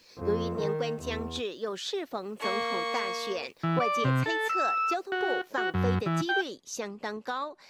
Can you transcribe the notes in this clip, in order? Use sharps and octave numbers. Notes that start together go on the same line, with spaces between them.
F2
D#3
E2
A#3 C#6
E3
D5
C3
A4
E6
F#4
F#4
F#2
E3
G5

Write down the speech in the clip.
由于年关将至，又适逢总统大选，外界猜测交通部放飞的几率相当高。